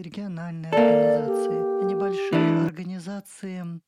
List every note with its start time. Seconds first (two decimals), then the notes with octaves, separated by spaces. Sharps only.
0.73 A#3 A4 D5
1.26 G4
2.33 E3 D4